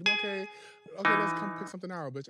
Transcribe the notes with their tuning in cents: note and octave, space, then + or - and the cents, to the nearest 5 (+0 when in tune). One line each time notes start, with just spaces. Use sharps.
G#4 +0 G#5 +25
E3 +15 D#4 +0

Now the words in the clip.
Week. Okay, okay, let's come pick something out, bitch.